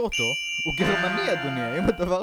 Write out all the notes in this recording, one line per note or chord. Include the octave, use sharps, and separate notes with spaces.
D7 F7 F#7
E2 F3 F5